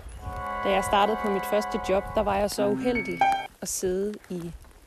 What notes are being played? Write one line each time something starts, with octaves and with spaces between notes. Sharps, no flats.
G#3 C#4 C5 F#5 B5 C#6
C3
C#7
G5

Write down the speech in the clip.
da jeg startede på mit første job, der var jeg så uheldig at sidde i